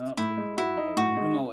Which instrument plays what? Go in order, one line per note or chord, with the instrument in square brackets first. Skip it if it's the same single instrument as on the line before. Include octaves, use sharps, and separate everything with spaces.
[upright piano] A2 [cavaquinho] E4
[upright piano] G#3
[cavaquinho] E4 [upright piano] F#4
[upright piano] D#4
[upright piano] A2 [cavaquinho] F#4
[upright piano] G#3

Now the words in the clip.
Ja. sich so nach oben halt, ne? Genau,